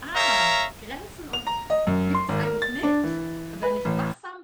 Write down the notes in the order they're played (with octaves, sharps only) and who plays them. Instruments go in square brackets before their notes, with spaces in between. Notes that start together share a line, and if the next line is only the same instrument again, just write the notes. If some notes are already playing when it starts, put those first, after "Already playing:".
[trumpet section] A#4 C#5 E5 F5 A#5
[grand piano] F7
A#5
D#5
F#2
C6
G#1
A#4
A6
D4
E3
B4
A1